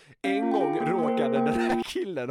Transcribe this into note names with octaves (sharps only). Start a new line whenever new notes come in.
C#4 F5
F4
G5
G#4
A#3 G5
A#3 C5
A#4
G#4
A#3 G5
F4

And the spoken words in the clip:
en gång råkade den här killen